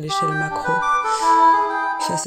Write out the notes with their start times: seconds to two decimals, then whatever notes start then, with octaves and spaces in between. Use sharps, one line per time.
0.09 G4
0.31 G5
0.51 D4
0.64 B4
0.82 D6
1.04 A4
1.21 E4
1.37 E4
1.52 G#4
1.69 G5
2.00 D#4